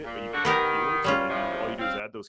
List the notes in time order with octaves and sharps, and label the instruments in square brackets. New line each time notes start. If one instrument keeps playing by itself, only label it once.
[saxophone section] A#2
D3 F#4
[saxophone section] D#3 [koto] B3 G4 A#4
[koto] G3 C#4 F4
[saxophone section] E2 C3 F3
C4 F5